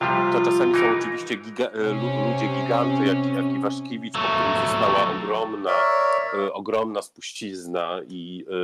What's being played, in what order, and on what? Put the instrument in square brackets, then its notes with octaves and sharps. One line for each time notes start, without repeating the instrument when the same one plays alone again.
[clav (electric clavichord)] C3 F3 G3 [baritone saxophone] F4
[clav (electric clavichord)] E3 D#4 A#4
[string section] C3 C#4
[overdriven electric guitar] F#3 A3
[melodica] A#4 C#5 D5 E5